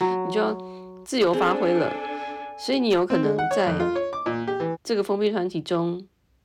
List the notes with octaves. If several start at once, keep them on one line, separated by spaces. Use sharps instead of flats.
F#3
C4 D4 G#4 A4 G#5
C4
G#3
F#5
C#5
F2
F4
C#5
D6
A#2
G4
E3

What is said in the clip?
你就要自由发挥了。所以你有可能在这个封闭团体中，